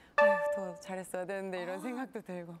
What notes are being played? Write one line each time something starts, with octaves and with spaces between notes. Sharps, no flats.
D5 A5